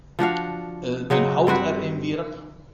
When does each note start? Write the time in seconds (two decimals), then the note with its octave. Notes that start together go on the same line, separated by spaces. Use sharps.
0.19 F3 D4 F#4 F5
1.10 C#3 F#3 C4 D#4
1.47 G2 C4 F#4 B4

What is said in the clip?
een hout erin wierp.